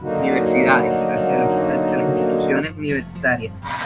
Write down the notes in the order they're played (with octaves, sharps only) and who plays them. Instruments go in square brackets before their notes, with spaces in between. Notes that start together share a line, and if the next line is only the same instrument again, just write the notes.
[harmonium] D3 F#3 A#3 D#4 F#4